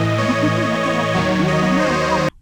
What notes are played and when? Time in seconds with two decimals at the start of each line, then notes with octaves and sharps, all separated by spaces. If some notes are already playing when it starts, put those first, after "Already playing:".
Already playing: A2 E3 D#5
0.18 C#5
0.83 C#5
1.15 D#2 D#3 F#3 C#5
1.48 D#5
1.80 C5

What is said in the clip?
le couteau, il va faire en sorte que ta main, elle se coupe.